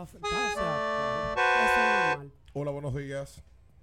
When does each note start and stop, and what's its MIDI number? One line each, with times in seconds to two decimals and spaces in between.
0.24 0.53 68
0.24 0.53 80
0.24 0.53 87
0.56 1.34 57
0.56 1.34 74
1.36 2.13 66
1.36 2.13 71
1.36 2.13 72
1.36 2.13 81
1.36 2.13 85